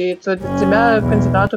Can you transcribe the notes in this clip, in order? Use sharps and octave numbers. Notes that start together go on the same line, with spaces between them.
F#1 C#4
B1 E2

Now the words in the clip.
И для тебя, кандидату,